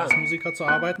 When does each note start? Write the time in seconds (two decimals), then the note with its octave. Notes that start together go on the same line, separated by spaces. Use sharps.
0.11 C#7
0.68 F#6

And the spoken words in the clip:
als Musiker zu arbeiten.